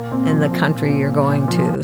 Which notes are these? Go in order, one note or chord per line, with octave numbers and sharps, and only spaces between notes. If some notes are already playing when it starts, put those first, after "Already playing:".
Already playing: A#2 A#3
A#2 C4
F3
F3
A#2
A#2
A#2
A#2
F3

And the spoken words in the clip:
in the country you're going to.